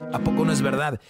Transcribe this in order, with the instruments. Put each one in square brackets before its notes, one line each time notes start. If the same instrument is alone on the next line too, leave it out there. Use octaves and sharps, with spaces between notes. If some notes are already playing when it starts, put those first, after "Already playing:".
Already playing: [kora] D#3 B3
[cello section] F3 G#3 C4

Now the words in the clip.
¿A poco no es verdad?